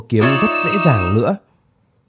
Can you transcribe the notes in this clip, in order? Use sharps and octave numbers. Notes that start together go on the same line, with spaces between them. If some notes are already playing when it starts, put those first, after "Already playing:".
D#4 F4 C#5 D5 E5 C#6 D6 E6